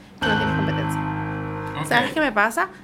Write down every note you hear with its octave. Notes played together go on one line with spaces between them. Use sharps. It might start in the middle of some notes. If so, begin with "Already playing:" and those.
G#1 C4 A5 F#6 G6 F#7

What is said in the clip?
Que no tienes competencia. Ok. ¿Sabes qué me pasa?